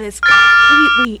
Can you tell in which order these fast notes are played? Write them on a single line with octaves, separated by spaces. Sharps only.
F6 A6 D7 D6